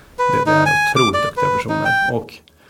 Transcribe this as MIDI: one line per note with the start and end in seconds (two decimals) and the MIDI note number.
0.19 0.43 71
0.46 0.64 63
0.66 0.92 80
0.96 1.09 86
1.14 1.29 74
1.37 1.60 71
1.69 1.84 63
1.85 2.09 79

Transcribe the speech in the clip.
Det, det är otroligt duktiga personer. Och